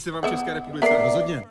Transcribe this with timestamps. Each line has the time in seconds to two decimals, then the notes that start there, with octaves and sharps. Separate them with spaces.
0.23 B3 E5 F#5
0.82 A#3 B3 A#4 D5 E5 C7